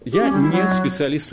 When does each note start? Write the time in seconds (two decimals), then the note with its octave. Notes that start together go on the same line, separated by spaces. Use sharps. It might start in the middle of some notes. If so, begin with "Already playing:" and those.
0.12 G4
0.22 C#4
0.32 G3
0.42 E4
0.52 F#3